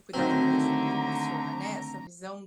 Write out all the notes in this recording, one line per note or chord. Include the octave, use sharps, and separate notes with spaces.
D3 D#3 F#3 A3 C4 A#5